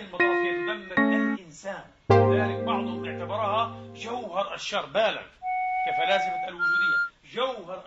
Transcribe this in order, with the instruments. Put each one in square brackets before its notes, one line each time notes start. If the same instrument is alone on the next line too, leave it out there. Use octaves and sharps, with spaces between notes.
[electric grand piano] F4 A#6 D#7
A3 C#4 C#6 A#6
[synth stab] G#2 A#3 G4 C5
[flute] F#5
F6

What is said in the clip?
المطاف هي تدمر الإنسان. لذلك بعضهم اعتبرها جوهر الشر بالغ كفلاسفة الوجودية. جوهر